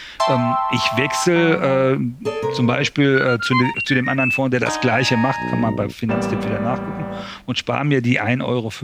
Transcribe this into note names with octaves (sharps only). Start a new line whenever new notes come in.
E5 G5 A5 C6 C#6 E6
F#3
G#4 A4 D5
C3 A#4
F#6
F6
F6
C6
A#5
F7
A6
A#6
E7
D3 D#4 G#5
A#5
B1
A1 G3 A#3 B3 D5 E7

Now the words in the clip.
ähm, ich wechsle äh, zum Beispiel äh, zu, zu, dem anderen Fonds, der das gleiche macht, kann man bei Finanztipp wieder nachgucken und spare mir die 1,50